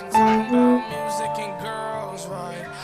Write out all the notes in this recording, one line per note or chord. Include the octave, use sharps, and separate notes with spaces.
A3 A5
B3